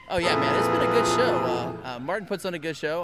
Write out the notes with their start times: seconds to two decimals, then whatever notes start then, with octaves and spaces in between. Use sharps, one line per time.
0.23 F2 A#2 E3 G#4 A4 B4